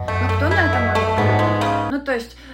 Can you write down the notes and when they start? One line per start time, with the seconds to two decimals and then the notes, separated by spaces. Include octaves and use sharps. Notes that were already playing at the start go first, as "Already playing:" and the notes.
Already playing: F#2 B2
0.08 A3
0.29 A3
0.51 E4
0.73 B2
0.95 A3
1.17 G#2 B3
1.39 G#3
1.61 C#3